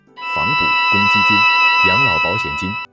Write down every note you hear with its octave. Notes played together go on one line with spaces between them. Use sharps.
B5 E6